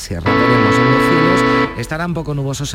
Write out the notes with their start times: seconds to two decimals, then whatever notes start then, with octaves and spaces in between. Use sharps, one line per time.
0.26 B2 C#4 E4 A4 B4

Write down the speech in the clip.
sierra. Veremos. Los cielos estarán poco nubosos